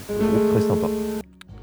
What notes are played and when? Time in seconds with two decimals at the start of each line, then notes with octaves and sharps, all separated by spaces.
0.09 G#3
0.21 A3
0.34 G#3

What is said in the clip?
groupe très sympa.